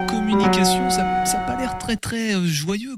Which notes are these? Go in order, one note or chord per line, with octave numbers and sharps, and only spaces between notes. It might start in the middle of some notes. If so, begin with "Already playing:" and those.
Already playing: F#3 G5
G3
F#3 F#5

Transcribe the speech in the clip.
communication, ça ça a pas l'air très très euh, joyeux.